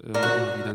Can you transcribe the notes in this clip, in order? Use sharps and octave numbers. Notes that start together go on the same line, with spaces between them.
A#2 A#4
F#4